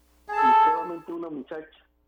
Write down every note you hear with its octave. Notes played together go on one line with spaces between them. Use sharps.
G#4 A4 A5